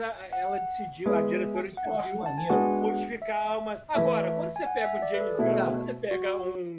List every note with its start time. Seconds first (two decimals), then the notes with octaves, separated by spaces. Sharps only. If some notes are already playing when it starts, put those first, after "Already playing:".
0.33 F#5
1.06 G#3 B3 E4 G#4 E5
1.77 F#5
2.26 A5
2.38 G#5
2.50 G#3 B3 D4 F#4 F#5
3.22 E5
3.94 E3 A3 E4 E5
4.56 G#5
4.66 F#5
4.85 E5
5.02 D5
5.14 B4
5.21 A4
5.34 G#4
5.38 B2 A3 E4 F#4
6.11 F#4